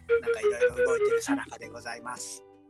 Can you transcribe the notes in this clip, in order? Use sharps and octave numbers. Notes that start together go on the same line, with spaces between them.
A#4
A#4
G#4
B4
B4
A#4
G#4
A#4
C#4